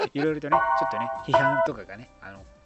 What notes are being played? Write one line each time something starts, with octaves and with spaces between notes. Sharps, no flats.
E5 G5 A#5 C6 C#6 F#6
E5 A#5 B5 F#6